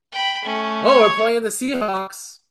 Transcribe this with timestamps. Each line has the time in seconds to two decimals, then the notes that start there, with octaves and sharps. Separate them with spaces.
0.12 G5 B5
0.44 A3 C#4
0.87 C#5